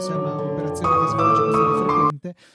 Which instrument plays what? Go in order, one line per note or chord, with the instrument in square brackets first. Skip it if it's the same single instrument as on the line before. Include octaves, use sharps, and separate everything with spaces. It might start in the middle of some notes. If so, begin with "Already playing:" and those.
Already playing: [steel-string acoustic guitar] F#3 [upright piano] D6
[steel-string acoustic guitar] D3
D3
F2
[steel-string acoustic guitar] E3 [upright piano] C#6 D#6
[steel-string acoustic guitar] A2
[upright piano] D6 E6
[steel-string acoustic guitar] A3
[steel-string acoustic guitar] D3 [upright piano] C#6 D#6
[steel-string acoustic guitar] D2
[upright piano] C6 D6